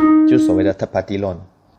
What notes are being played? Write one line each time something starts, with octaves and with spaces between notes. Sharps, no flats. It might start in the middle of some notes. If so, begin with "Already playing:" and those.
Already playing: D#4